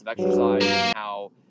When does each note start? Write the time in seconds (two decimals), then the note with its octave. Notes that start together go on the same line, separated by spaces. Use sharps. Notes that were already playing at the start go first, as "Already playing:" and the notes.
0.19 G2 F#3
0.61 A#3